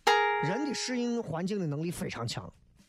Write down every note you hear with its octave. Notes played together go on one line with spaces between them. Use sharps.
G#4 A#4 A#5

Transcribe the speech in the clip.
人的适应环境的能力非常强，